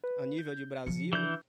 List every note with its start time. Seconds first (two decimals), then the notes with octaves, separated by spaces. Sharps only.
0.04 B4
0.39 G6
0.86 C#3 F3 C#7
1.13 E3 D4 G6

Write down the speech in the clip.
A nível de Brasil,